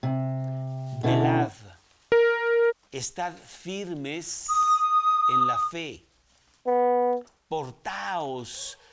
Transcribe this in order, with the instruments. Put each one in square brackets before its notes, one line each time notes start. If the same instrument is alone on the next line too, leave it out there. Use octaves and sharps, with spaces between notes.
[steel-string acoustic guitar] C3
B2 D3 C#4 E4
[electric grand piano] A#4
[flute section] D#6
[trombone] B3